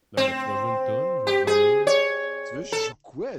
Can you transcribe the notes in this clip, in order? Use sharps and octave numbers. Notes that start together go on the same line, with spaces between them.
C4
G4
G#4
C#5
A4